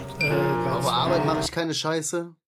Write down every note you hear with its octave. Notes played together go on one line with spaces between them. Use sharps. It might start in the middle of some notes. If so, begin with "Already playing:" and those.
Already playing: C#2 C3 F#3 A#3
A#2 F3 A#3 C#4
C2 C3 D#3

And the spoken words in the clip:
äh, bei auf zwei, Arbeit mache ich keine Scheiße.